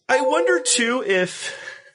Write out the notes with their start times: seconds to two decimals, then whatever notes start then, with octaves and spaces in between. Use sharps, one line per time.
0.11 A5
0.21 C5
0.31 B4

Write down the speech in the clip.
I wonder too if,